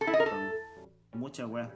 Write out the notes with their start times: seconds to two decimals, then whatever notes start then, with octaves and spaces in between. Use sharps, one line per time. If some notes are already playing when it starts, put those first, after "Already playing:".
0.01 A4
0.07 E4
0.13 D#5
0.20 A#4
0.26 A4